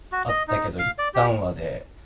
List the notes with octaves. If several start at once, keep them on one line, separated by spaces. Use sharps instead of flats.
F#4
D#5
D#4
F5
D5
G4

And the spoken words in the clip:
あったけど一旦はで